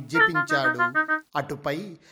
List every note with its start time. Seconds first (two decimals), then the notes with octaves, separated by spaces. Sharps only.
0.15 A#4
0.20 A4
0.35 F4
0.50 D#4
0.64 D#4
0.79 F4
0.95 D#4
1.09 D#4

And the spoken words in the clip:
జపించాడు. అటుపై